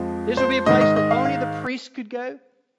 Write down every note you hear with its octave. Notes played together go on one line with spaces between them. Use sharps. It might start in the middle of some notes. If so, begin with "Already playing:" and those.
Already playing: F2 F3 G#3
C5
G#2 D#3 G#3 D#5
D#5
D#5
F5
F5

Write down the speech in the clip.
This would be a place that only the priests could go